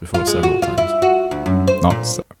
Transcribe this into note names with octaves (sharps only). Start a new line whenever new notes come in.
F4
G#3
F#4
F4
E4
F#4
D2
F#2
C5
A#2